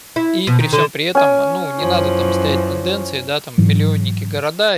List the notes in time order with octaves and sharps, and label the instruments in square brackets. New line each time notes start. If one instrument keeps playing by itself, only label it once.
[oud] E4
B2
D#3
D3
[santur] C#4 G#5
[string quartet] F#2 E3 F3
[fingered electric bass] G#2 E3 F#3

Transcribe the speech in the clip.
И при всем при этом, ну, не надо там стоять тенденции, да, там миллионники города,